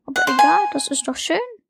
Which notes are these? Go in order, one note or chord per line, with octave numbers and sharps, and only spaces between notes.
F#5
C5
G#5